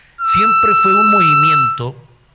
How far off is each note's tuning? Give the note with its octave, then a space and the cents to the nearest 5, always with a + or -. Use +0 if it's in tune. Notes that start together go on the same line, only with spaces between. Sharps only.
E6 +15